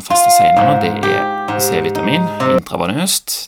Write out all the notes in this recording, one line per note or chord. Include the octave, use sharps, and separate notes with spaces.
F4
G#2
G4
G#2
D#4
C3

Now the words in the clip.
har fasta seinere, det er C-vitamin intravenøst.